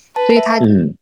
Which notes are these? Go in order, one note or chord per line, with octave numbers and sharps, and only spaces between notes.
B4 A5
E5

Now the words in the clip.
所以它。